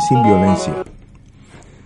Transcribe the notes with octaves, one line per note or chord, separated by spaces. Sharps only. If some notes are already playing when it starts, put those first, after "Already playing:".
Already playing: G#5
A#3
G#3
E3
F#3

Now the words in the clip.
sin violencia.